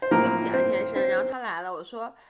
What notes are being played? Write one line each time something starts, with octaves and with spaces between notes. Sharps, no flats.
C5
A2 F3 A#3 A#4
C4 C5
C4 C5